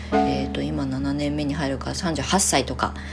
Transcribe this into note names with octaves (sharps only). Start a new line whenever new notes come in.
G#3 C#4 A4 E5 F#5